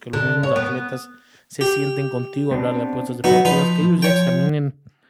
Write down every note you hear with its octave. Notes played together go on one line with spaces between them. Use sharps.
D3
C#5
B3
G4
B3 C4 D4
F#3 B3 D#4 F#4
F3 D#4 B4
C#5 G5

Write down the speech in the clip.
Que los mismos atletas se sienten contigo a hablar de apuestas deportivas, que ellos ya examinen